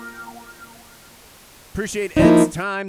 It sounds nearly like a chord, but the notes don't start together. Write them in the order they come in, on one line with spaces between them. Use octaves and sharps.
D#4 F3 E4 A#3